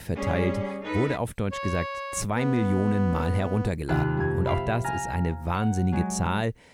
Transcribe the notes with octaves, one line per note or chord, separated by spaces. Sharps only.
G3 C#4 G#4
D#4 A4 B4
C#5
B3
D#2 C3 D#3 F4 G5 F#6
F2 G#6
E5 F5 G5 B5
G#5 A#5 F6 A#6
F#5
F#3 G#3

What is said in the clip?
verteilt wurde auf Deutsch gesagt 2 Millionen Mal heruntergeladen. Und auch das ist eine wahnsinnige Zahl,